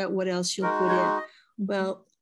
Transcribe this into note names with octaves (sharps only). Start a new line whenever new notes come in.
G#3 D#4 F#4 A#4
C#5
D#5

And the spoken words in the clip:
out what else you'll put in. Well